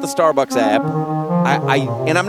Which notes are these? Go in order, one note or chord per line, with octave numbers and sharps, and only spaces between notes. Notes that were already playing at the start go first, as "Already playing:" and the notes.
Already playing: C#4
C4
C#4
C#4
D#3
D#3
D#3
F3
D#3
C#3
C3
A#2
C3